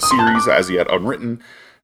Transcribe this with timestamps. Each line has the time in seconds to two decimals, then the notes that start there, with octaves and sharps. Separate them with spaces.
0.03 D#6
0.11 C6
0.19 A5
0.27 F#6
0.35 D6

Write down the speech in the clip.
series as yet unwritten.